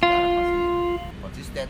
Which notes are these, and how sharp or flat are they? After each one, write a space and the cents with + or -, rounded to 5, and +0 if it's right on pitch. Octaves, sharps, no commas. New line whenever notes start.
F4 +0